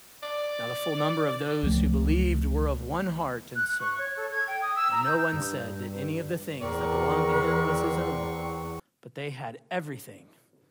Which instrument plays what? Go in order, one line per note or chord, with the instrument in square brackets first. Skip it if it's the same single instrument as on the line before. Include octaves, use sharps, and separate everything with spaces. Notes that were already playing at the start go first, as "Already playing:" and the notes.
[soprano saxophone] D5
[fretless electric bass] C#2 F3 A3
[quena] F#6
F#6
C#6
C#5
A4
G#6
G5
D#6
E6
A#5
G6
[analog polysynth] G2
[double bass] E2 [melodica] C4 C#6 [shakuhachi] A#4 [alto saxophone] D5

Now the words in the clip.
Now, the full number of those who believed were of one heart and soul. And no one said that any of the things that belonged to him was his own, but they had everything